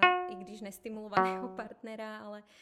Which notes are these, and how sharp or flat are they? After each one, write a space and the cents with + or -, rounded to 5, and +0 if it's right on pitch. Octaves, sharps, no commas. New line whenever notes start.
F#4 -45
F#3 +20